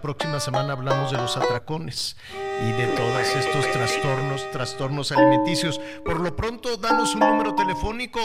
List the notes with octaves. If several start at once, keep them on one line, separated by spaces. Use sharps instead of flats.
D4
D#5 G#5
D#3 G4 C#5
G3 F#4
F#4 G#4 B4
G4 D#5
D#4 C#5 D5 A5 B5
G#4
D4 B4 A5
D4 C5 D#5 A5 B5 C#6
A#5